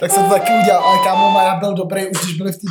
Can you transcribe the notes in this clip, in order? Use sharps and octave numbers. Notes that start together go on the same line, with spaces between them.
G4
F5
B5
A5